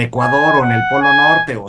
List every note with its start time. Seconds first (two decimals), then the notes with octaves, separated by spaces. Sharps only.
0.20 G#5
0.60 F#5
1.01 G#5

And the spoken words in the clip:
Ecuador o en el Polo Norte. O